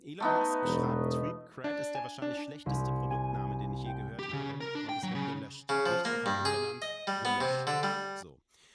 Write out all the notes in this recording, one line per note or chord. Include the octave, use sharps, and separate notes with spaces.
A3 B3 D#4
E1
D4
G#5
D4
C2
G#5
G5
G4
C#3
A#4
D4
G5
F#3
C#3
C#3
F3
A#3
G2
G#4
D#5
G3
B3
C3
D3
G3